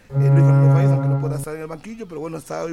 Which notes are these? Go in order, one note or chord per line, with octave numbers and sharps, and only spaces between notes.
C#3